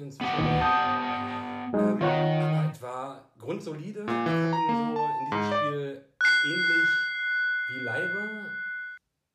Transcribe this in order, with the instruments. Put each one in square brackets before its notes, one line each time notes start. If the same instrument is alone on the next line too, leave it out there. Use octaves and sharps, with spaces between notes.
[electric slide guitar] B3 G4 F#5
[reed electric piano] D2 A#2 D#3
A5 D#6 G6
F#3 G#3 D#4
[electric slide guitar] D#3 [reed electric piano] F4 C#5 F#5
[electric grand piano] A#2
E3
A#5
A#3
A5
G#2
D5
[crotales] F#6 C7